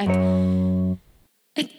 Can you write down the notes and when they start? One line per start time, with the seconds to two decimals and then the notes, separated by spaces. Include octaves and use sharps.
0.06 F#2 F#3 C#5